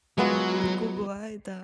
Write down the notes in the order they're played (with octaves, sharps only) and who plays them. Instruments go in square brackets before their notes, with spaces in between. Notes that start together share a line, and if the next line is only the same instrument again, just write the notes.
[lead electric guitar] F#3 [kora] G#3 B3 F4